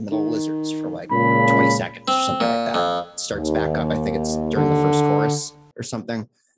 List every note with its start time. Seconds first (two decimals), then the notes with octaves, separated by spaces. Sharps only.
0.12 D#3
1.11 C#2 A#2 C#3 B5
2.08 C4
2.40 A#2
2.74 F2
3.33 D#2
4.55 D3